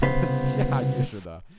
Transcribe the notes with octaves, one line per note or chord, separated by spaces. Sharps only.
C2 C#3 B3 B4 C5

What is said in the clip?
下意识的